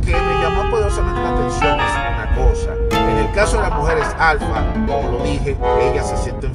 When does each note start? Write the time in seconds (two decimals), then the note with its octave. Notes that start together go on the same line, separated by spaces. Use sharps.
0.14 G4 G#4
0.90 F4
1.16 B3
1.62 D4 A4 G5
1.79 G#4 D5 A#5
1.95 C#5 F5 G#5
2.34 A#4
2.91 A2 G#4 A4 F5
3.42 G1 E3
3.57 C4 F#5 A#5
3.71 A3 B3
3.88 A#3 B3 C#4 B4 C5
4.01 C#2 F#2 G#3 E4 C#5
4.40 E2 F3 G5 G#5
4.55 D3 F3 D4 D#5 E5
4.75 A3
4.87 A4 A#4 C#5 E5 F5 G#5
5.01 F2 F#4
5.19 F3 G3 D4 B4
5.61 F#4 G#4 A4 B4 D#5 F#5
5.96 G2 F3 G3 G#4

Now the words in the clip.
que me llamó poderosamente la atención es una cosa, en el caso de las mujeres alfa, como lo dije, ellas se sienten